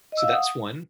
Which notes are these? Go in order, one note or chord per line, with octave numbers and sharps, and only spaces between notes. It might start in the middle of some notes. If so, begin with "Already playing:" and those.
D#5
E6
F5
F#5
D#6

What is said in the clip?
So that's one.